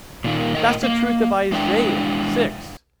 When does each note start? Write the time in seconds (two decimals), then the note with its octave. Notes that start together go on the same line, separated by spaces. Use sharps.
0.24 A#2 D#3 A#3
0.55 A2 A#4 D#5
0.83 A#3
1.52 G#3 D4 E4 G5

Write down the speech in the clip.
That's the truth of Isaiah 6.